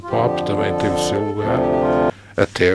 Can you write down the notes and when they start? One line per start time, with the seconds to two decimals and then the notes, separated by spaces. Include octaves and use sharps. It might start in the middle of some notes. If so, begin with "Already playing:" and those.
0.03 F4
0.09 F2 D3 F3 G4
0.25 G4
0.57 A4
1.38 D2 C3 F3 A4
1.60 G4
1.71 G4
1.81 F4